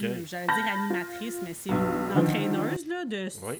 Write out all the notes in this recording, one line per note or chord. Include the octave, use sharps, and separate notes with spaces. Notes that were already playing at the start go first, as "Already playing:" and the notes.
A5 B5 F6 G6 A#6
F4
B1 G2
D3 D#3 F3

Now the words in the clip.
une, j'allais dire animatrice, mais c'est une entraîneuse là, de Oui.